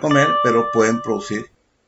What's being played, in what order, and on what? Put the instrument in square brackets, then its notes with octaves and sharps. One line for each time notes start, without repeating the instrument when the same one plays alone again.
[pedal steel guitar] D5